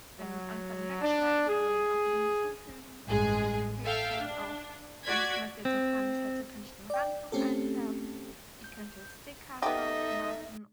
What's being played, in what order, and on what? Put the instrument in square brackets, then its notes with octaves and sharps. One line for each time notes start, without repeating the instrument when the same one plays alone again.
[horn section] F#3
D4
G#4
[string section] A1 G2 G#3 G#4
A4 E5 F5 G5
D4
F#4 D5 G#6 B6
[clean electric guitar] C4
[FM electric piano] D5 G5
A3 C4 C#4 G4 A4
G6
[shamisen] B3 G4 [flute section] D#4 A4 [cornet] D#5 [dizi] E5